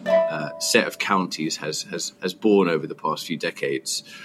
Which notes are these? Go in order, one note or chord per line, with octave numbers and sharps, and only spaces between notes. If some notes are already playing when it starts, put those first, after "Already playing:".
D5 E5 B5